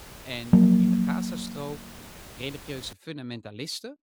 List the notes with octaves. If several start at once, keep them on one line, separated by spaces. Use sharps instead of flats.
F3 F#3 A#3